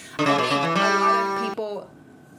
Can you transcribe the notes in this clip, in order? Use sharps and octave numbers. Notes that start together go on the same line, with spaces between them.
D3
C#3
B2
C#3
E3
G3